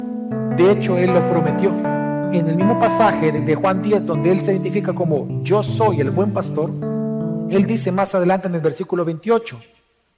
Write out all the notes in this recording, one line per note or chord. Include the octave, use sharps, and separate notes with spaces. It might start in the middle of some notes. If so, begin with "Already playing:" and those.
Already playing: A3 B3
C3 A3
B3
C3 A3
B3
F#3 B3
A3 D4
D3 D4
F#3
B2 E4
E4
A3
D4
B2
A3
D3 E4
F#3
C3
C3
A2
G3
D3
A3
E3
C3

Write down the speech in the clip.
De hecho, Él lo prometió. En el mismo pasaje de Juan 10, donde Él se identifica como yo soy el buen pastor, Él dice más adelante en el versículo 28,